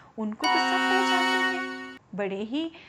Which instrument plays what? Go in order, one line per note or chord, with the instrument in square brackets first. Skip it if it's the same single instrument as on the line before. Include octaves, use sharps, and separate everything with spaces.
[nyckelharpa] C4 A#5 [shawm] F#4 [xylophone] F#5 B5